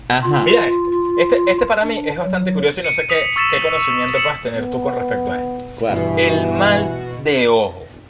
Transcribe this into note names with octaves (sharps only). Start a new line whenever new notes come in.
F4
D4
F#3
C#7 D#7
D#6 B6 F7
C#6 E6 A6 B6 E7
B6 C#7 E7 F#7
B3
G2 B2 E3